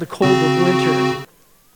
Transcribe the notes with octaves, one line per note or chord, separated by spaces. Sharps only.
C#3 C4 F#4